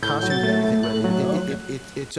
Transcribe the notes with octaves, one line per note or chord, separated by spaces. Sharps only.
A2 G6
F#3
A6
A3
A2
A2 F#6
F#3